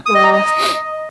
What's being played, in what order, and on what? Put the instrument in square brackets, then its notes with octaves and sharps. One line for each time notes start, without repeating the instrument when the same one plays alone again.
[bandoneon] D#6
D#5
A#5
D#5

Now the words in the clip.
Wow.